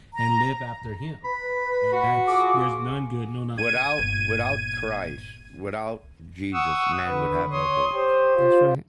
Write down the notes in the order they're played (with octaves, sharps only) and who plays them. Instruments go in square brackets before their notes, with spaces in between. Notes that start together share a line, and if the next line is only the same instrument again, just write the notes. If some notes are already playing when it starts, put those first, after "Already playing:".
[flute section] A#5
[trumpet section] B4 [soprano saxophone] B5
[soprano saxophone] F#4
[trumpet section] F4 G#4 D6
[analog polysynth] G#6 D#7
[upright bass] G1 A#2
[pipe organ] F#5 C#6 D#6 E6
D3 B4
C#5 C6 D#6
G4 C5
F4 C5